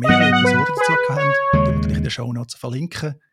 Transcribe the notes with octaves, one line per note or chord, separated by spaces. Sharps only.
D#5
G#2 F#3 B3 F#5
D#5
F#5
B4
G#4
B4
C#5
D#2 C#3 G#3